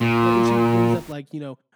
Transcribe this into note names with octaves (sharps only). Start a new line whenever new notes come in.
A#2